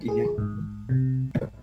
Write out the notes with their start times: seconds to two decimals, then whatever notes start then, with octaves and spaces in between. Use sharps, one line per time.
0.08 G#4
0.38 G#2
0.89 C3